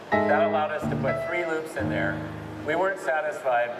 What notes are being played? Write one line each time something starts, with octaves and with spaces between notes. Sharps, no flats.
G#2 G#3 A4 E5 G#5 A#6
D2 A#2
E5
D#2 G#2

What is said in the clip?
That allowed us to put three loops in there. We weren't satisfied.